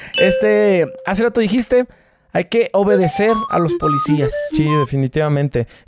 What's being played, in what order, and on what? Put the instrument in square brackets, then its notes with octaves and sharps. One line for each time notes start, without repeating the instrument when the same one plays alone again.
[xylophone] C5 E7 F#7
[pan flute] B4
F#5
G5
C#6
D#6
F4
D#6
D4
A4
D5
D#4
C6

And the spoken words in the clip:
este, hace rato dijiste, hay que obedecer a los policías. Sí, definitivamente.